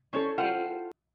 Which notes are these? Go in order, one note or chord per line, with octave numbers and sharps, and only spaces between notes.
C#4 E4 A4 C5 C#5
F4 C5 F#5 G5